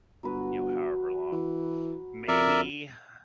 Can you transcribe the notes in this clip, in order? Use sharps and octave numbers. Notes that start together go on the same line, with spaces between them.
G1 F#3 F#4 B4
E3
F2 A#4 D5 E5